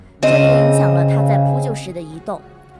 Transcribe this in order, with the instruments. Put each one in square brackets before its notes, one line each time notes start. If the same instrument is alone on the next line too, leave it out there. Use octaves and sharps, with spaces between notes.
[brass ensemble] C#3 [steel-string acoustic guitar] C4 D#5